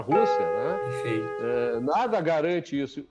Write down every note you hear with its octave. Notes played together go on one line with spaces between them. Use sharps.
G#4 B4 G#5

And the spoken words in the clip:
Rússia, né? Perfeito. É, nada garante isso.